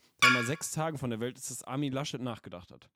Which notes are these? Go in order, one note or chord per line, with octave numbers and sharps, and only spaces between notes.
C#6 F6 G#6 D7